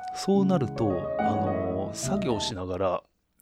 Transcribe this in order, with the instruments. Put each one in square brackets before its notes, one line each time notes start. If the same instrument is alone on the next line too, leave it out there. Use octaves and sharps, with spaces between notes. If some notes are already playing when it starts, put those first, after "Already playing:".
Already playing: [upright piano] F#5
C#2 C#3 E3 G#3
C#5
D#5
D#5
A1 G#2 E3 A3 F#5
C#5
D#5
E5
D#5
E1 D#2 D#3 G#3 E5
D#5
A5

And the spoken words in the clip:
そうなると、あの、作業しながら、